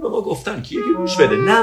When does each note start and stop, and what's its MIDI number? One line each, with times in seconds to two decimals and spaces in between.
0.75 0.89 68
0.94 1.11 54
1.13 1.24 54
1.29 1.52 67